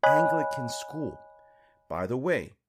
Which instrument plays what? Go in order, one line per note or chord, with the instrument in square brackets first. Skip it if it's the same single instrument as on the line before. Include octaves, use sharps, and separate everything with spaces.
[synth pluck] C#5 D#5 G#5 B5 F#6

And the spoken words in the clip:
Anglican school. By the way,